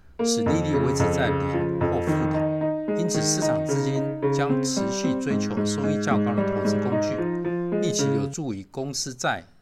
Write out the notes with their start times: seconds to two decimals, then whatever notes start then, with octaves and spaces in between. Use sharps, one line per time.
0.19 A#3
0.46 F2
0.73 C#3
1.00 F2
1.26 C#3
1.54 F3
1.81 F2
2.07 D#3
2.34 D#4
2.61 D#4
2.88 G#3
3.14 D#3
3.42 D#4
3.69 C#3
3.95 D#4
4.22 C#3
4.49 C4
4.77 G3
5.04 C4
5.30 G#2
5.57 G#2
5.83 G#2
6.11 G#2
6.37 G3
6.64 G#2
6.92 D#4
7.18 F3
7.45 F3
7.72 G#3
7.99 C#3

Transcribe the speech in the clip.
使利率维持在零或负的。因此，市场资金将持续追求收益较高的投资工具，一起有助于公司债